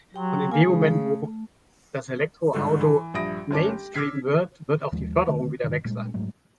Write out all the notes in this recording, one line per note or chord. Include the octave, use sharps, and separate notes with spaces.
F#3 G4 G5 C6
A#3 G#5
C#3 G#3
A3
G1 G#2 D3 A4
E3
A#1 G2 E5 D#6 A#6 D7
G1 C#4 A5 D6
G4
D6 E6 F6 G#6 B6 C7
D#2 F3 G#3
D3 D#3 A3
G2 B2 D3 D#3
A#2 G3 G#3
G#2 F#3 G#3 A3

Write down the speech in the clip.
Und in dem Moment, wo das Elektroauto Mainstream wird, wird auch die Förderung wieder weg sein.